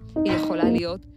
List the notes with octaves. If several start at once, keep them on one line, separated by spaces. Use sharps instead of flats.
D#4
A#3